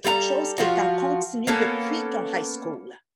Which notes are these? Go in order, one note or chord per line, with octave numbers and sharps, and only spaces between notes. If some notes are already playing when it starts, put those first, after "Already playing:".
G3 A4 F5 A#5
F3 F4 F#4
A#3 B3 C#4 A4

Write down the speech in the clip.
quelque chose qui est en continu depuis ton high school.